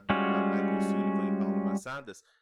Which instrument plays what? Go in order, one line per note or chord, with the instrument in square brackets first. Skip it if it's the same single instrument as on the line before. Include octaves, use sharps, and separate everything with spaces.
[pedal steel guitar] G3 G#3 C#4 F4 F#4